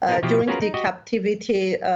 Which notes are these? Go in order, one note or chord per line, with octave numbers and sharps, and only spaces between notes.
B3 D#4 F4 G#4 A#4
B2 F3 E4 F4 G4 B4
C#4 F4 F#4 G#4 A#4 B4
D#4
F#4 G4 D#5